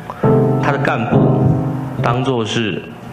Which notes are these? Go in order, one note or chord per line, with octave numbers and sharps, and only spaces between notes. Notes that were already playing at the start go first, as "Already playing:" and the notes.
C3 D#3 G#3 B3 A4
C3 D#3 G#3 B3
C3